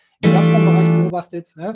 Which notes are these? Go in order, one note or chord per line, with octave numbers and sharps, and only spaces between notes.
E3 G3 A3 D4 F4